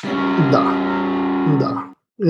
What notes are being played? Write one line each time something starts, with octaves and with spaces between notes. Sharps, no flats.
G3 C#4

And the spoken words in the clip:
Da, da.